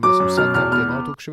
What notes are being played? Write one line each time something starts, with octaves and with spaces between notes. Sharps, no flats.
F#3 D6
F#2
B2 F6
E2 F6
B3 F6
B3